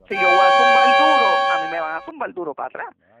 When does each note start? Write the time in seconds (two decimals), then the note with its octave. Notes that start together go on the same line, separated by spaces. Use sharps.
0.15 C#5 G5